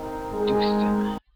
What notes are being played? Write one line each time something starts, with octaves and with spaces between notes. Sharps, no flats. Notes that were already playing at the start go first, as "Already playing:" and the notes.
Already playing: C4 D#4 A#4
G#3